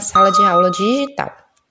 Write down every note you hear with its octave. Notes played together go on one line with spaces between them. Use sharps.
D#6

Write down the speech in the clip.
sala de aula digital.